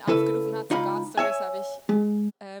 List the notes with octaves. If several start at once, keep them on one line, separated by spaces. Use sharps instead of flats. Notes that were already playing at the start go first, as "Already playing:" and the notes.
C#3 E4 A4 B4
C#2 D#4 F4 B5
C#5 E5 G#5
G#3